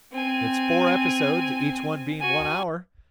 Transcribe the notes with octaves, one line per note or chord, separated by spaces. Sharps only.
C4 G#5
F#4 G#5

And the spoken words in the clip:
It's four episodes, each one being one hour,